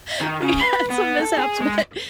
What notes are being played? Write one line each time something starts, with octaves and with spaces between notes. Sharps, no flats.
D#3
C#3
B4
B3
A4
G#4
G#3